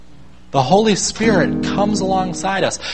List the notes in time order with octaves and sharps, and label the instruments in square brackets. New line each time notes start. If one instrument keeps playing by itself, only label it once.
[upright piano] E1 [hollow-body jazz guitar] D#3